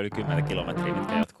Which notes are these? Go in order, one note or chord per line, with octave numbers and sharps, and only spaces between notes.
G1
D3
G#1
A#1
F3
G2
A3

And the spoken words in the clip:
yli 10 kilometriä, mitkä jotkut